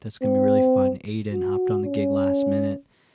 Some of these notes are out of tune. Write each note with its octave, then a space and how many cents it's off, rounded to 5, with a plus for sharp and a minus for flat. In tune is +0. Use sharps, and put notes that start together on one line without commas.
C4 -25
F#4 -10
C#4 +10